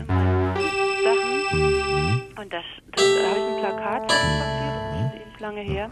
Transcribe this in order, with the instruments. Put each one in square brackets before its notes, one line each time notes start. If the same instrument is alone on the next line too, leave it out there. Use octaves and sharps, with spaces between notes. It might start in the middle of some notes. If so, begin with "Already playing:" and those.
[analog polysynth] F#2
G4 E7
[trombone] A3 [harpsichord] G4 E5
[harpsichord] E4 D5